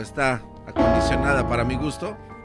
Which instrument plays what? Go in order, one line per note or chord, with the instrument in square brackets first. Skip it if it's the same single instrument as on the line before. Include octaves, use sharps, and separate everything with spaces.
[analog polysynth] A#1 E2 [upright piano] C#4 E4